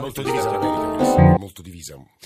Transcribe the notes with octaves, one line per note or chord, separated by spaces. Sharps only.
G4 G#4 A#4
D#4
A3
G3 B3 C4
F2 D3 F3